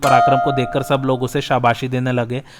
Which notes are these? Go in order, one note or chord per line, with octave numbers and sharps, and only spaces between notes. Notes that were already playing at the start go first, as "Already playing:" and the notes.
D#5 F5